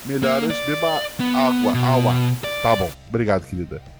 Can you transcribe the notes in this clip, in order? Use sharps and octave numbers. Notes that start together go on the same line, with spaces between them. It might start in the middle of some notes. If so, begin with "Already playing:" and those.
A#3
D5
B3
B2
D5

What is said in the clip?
Melhoras, beba água. Água. Tá bom, obrigado, querida.